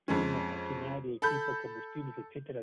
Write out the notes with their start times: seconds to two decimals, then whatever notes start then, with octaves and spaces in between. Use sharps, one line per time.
0.08 F2 G#3 C#4
1.22 A4 B5 G6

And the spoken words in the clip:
primas, maquinaria, equipo, combustibles, etcétera,